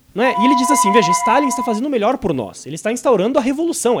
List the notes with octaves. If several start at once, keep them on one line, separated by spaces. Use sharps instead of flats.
F5 B5